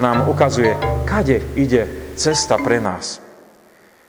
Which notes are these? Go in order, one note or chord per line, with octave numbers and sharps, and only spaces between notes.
F#2 D3 D5 A#5 E6 G#6
D5 E5 A#5
D2 B2 A#4 D5 G5
A5
C#4